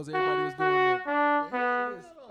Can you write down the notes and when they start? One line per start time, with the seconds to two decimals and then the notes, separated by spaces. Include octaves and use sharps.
0.13 F#4
0.60 F#4
1.07 D4
1.53 B3